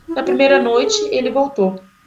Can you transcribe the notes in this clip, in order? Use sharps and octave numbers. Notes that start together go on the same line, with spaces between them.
E4
F#4
F#4
G#4
A4
G#4
A4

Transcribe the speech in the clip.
Na primeira noite ele voltou.